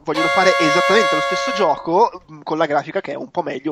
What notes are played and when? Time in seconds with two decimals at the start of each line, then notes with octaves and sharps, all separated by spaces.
0.14 C#5 F5